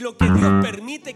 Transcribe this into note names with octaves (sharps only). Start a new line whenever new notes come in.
F2
F#2
G#2
G2